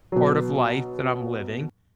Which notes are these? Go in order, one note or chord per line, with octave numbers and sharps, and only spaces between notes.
B2 F#3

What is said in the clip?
part of life that I'm living,